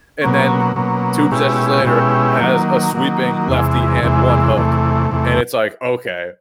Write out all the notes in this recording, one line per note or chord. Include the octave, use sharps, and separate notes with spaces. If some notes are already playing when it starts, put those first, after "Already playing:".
B2 F#3 A#3 C#4
B2 F#3 A#3 C#4
B2 G#3 C#4 E4 G4
B2 G#3 C#4 E4 G4
D#3 F#3 A#3
D#3 F#3 A#3
E2 C3 E3 G#3
E2 C3 E3 G#3
E2 C3 E3 A3
E2 C3 E3 A3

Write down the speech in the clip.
And then two possessions later has a sweeping lefty and one hook. And it's like, okay,